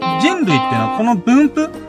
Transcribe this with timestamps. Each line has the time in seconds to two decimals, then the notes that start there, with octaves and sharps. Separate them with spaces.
0.02 C4
0.50 C4